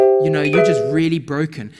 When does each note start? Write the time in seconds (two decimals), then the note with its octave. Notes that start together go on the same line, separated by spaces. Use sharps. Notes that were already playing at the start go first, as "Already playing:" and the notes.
Already playing: G4 C5 E5 G5
0.45 D#7
0.53 G#4 B4 E5 D7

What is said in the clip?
you know, you're just really broken.